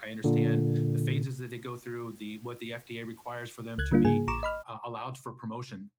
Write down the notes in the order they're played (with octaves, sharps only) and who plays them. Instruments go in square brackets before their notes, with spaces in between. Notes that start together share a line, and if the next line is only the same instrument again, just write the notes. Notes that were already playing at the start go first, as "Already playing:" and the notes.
[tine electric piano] A#2 D3
[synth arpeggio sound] C#2 F#6 G#6
D3 G3 A#3 D4 F4
G#2 C#3 A#3 G#4 G#5
A1 A#5 C#6 D6 E7
D#5 B5 F6